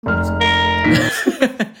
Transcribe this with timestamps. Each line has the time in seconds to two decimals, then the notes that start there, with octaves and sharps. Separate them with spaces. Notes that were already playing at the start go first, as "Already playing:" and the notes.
0.06 F1 F6
0.41 A#4
0.84 A#2 D#3 B6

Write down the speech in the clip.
So weiter, egal.